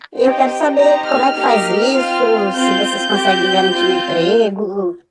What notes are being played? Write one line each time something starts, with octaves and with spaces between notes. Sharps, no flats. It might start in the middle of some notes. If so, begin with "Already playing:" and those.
C4 D#4 G4 G5
C4 D#4 G4 A#5
F6
A#3 D#4 G4
C4 F4
C4 F4 G6
C4 G4
C4 F4